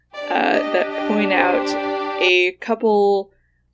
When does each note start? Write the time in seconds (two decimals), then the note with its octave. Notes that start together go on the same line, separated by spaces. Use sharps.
0.14 D4 G4 D5
0.53 D#5
0.92 D#5
1.32 C5
1.72 D5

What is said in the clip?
uh, that point out a couple